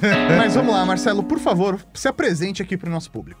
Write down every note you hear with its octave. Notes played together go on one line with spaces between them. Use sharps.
B3 D4 G#4 C#5 D#5 E5